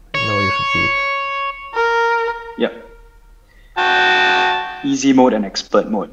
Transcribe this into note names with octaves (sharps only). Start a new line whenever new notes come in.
C#5
A#4
F#4 G5 A5